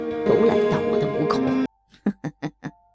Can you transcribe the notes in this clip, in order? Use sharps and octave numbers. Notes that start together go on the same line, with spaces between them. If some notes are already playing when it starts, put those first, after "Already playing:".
Already playing: D#3 A#3 D#4
A#3
G#3
A#3
G#3
A#3
G#3
A#3
C3 C4
C4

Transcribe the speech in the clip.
都来当我的母狗！